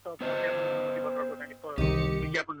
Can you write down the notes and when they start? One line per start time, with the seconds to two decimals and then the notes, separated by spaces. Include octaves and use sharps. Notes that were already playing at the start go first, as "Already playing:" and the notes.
0.21 B3 C5 D#5
1.78 C2 D#3 D#4 G4 C#7